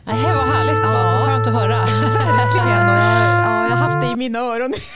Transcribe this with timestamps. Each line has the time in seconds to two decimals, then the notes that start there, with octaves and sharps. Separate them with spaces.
0.10 A2 A4
0.23 G#2
0.36 F2
0.48 G#2
0.82 A2
1.54 A4
2.26 B4
2.62 F4
3.68 B2
3.87 D3